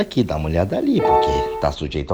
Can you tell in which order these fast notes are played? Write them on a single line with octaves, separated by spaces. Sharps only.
A4 D#5 A5 F#4